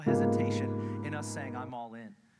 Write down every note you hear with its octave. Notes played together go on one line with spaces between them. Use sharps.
G#2 C#3 A#3 B3 F4 G4